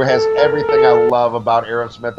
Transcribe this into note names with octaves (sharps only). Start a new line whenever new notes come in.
A4
A#4
A4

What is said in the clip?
Has everything I love about Aerosmith.